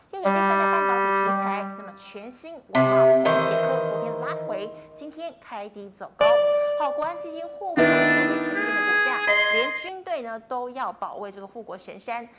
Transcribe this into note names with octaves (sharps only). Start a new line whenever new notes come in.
G3
C3
D#3 E3 C5 D#5
D5
D#3 B3 D4 E4
G#4
D#5 C6